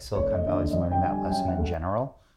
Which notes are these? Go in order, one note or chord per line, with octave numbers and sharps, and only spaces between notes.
F1 C#5
D#5
D#2 D3 D#5
D5
F2 D#5
G5
D3 G3
G#5
F#2 G5
F#5
A3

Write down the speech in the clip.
Silicon Valley is learning that lesson in general,